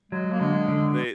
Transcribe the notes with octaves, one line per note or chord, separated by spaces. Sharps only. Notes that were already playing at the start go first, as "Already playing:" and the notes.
F#3 G#3
A#3
D3 G#3
D3